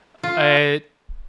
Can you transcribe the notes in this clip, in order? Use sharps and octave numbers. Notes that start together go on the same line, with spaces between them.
F4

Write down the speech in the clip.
诶